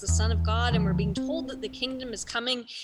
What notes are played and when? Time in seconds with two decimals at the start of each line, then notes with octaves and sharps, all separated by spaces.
0.08 E2
0.71 D2 F3
1.17 C4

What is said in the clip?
the Son of God, and we're being told that the kingdom is coming.